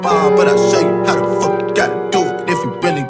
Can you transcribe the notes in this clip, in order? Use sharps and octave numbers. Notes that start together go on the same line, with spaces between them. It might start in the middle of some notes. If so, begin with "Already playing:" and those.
Already playing: F#3
G3 G#4
G3
A#2
A#2
G3
G3